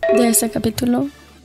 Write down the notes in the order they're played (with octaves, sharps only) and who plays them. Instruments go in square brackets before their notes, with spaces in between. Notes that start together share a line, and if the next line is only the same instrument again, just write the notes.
[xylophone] E5
G4
G#4